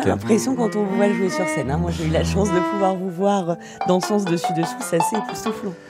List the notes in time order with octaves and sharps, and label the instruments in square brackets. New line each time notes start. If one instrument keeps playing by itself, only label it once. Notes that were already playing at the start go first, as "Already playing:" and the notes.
[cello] A#2
F3
A#3
D#4
E2
E2
E4
[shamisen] G5
F4
B4
F#5
B3
F3
A5
B3
G4
A3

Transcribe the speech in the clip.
On n'a l'impression quand on vous voit jouer sur scène. Hein. Moi, j'ai eu la chance de pouvoir vous voir dans le sens dessus-dessous. C'est assez époustouflant.